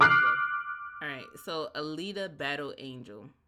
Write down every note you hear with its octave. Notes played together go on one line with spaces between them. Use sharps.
D6 F6 F#6 C7